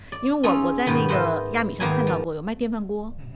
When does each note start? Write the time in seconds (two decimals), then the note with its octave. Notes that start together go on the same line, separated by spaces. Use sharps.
0.12 D5
0.43 C#4 D#4 F4 G#4 A4
0.86 G#2 B2 D#3 B3
1.09 G#2 B3 C5 D#5 E5
1.80 G#2 D#3 A#3 B3 G#5
2.07 F3